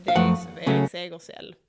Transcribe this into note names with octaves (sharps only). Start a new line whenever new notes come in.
F5
F#2 F3 A3 F#5
C#3 F#3 A3 C#4